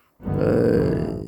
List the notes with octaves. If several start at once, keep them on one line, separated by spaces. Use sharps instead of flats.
G1 C#2 F#2 D3 B3
F1 B1 F2 G#2 E3 F3